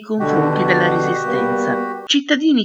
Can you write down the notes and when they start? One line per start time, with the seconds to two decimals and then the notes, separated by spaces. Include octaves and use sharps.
0.20 B2 D3 F#4 G4
1.25 G3 A#3 B3